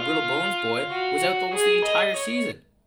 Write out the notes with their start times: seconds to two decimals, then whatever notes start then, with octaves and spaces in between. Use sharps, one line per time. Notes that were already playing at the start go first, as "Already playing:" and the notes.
Already playing: F4
0.91 F#4
1.53 G#4
1.85 D#5
2.16 C#5